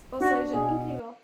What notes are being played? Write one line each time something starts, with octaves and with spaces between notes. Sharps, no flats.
D4 F#4
B2 G#4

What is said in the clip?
Ou seja, incrível.